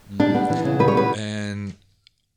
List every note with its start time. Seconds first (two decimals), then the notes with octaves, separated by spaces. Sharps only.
0.20 G3 D4
0.35 B3
0.50 E3
0.64 C#3
0.79 G3 B4
0.88 C#5
0.95 B3 B4